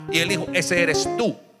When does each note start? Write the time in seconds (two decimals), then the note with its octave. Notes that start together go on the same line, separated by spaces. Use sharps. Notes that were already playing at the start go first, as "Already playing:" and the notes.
Already playing: D#3
0.09 G4
0.18 C3
0.28 D#4
0.47 C3 C#4
0.77 D#3 C#4
0.94 G4
1.05 G#3 F4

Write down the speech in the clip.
Y él dijo, ese eres tú.